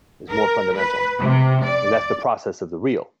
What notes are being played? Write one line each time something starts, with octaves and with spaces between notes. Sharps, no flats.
A#4
B4
C3
D5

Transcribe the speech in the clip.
is more fundamental. And that's the process of the real.